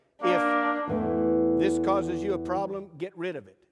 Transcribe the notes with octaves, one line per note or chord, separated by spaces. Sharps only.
A#3 D4
E2 E3 A3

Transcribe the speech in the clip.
if this causes you a problem, get rid of it.